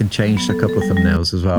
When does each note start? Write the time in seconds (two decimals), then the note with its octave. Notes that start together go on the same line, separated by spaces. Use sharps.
0.23 F#3
0.37 B3
0.50 A4
0.69 A4
0.81 G3
0.97 G3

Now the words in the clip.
and changed a couple of thumbnails as well.